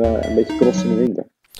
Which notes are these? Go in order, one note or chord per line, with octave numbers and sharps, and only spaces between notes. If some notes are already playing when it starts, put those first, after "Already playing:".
D#2
E5
D#4
F#3
F#3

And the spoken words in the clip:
uh, een beetje cross in de winter.